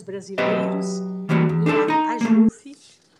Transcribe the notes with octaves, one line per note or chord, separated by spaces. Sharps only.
F#3 B3 G4 B4 D#5 E5
E3 G3 A#3 F4 F#4
E2
D4 D#4 G4 A4
D#4 A#5
A3 A#3